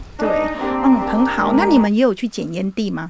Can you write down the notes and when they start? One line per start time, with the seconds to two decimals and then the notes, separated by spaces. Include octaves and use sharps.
0.19 D4 D#4 G#4 D#5
0.58 A#3 C4 D4 G4
0.98 A#3 D4 G4
1.36 G#3 A#3 D4 G4 A#4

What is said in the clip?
对，嗯，很好。那你们也有去捡烟蒂吗？